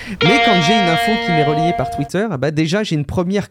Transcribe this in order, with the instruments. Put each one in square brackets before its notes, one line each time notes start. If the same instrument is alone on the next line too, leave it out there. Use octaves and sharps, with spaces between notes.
[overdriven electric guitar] A#4 F5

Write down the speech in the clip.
Mais quand j'ai une info qui m'est relayée par Twitter, bah déjà j'ai une première